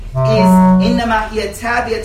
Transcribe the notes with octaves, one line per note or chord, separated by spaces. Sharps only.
C3
F#3